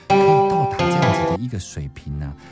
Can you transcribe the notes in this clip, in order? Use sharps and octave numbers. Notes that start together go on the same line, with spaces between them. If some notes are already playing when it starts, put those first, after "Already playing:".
G3
F3
E3